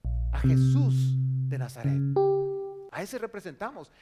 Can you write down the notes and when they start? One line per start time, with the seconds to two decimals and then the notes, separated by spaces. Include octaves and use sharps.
0.05 A#1
0.44 C3
1.84 C#3
2.16 G4